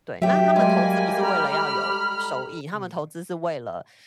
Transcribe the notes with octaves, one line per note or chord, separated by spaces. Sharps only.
F#3 G4 E5 G5
G3 G#3 A#3 G4 G#5
A4 A#5 B5 F6